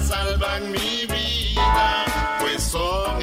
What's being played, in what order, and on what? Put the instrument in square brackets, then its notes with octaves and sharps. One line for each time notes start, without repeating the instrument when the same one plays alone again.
[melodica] D4 A4 D#5 [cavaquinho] B4 F#5 A5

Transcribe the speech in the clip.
salvan mi vida. Pues son